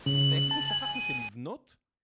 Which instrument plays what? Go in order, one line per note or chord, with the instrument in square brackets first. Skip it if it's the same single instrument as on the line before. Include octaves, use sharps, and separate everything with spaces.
[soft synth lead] C#3 [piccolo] F#7
[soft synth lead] A5
G#5
[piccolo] D#7